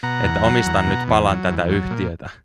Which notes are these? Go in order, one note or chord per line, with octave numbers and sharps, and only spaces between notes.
B2 F#5 A#5
E2
F#3
E2
B2
E2
F#3
E2
F#3
A#2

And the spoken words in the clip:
että omistan nyt palan tätä yhtiötä.